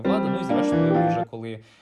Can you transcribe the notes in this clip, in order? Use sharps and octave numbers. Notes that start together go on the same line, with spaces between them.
G3 C4
G3
A#3 D4
E3
G4
F3 F4